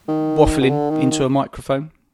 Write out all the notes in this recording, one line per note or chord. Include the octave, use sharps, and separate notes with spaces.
D#3
B2
D3
D#3
D#3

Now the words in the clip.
waffling into a microphone,